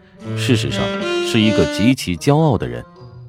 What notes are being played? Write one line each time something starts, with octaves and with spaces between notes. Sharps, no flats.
A2
G3
F4
D4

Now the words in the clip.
事实上是一个极其骄傲的人，